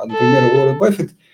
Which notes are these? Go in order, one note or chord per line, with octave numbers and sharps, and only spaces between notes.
A4